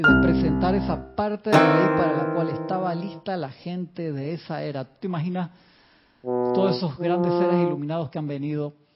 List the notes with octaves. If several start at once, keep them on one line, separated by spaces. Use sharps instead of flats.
C2 F6
D#3 E3 C4
B2
F3